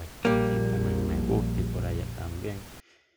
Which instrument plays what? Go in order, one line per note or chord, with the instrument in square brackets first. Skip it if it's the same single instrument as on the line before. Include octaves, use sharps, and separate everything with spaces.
[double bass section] A#1 [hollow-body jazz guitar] G3 A#3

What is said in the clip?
aquí también me gusta y por allá también.